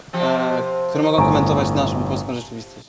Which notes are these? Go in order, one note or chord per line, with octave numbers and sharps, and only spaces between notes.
C3 F3 G4
G1 A2 G#5 A#5 C#6 D7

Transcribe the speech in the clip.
e, które mogą komentować naszą polską rzeczywistość.